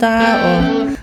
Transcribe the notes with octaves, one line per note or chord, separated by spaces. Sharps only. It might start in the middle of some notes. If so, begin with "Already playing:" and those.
A3 B3 G5
C#4